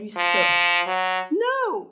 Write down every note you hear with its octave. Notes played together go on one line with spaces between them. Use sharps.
F3
F#3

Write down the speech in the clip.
lui sort. No,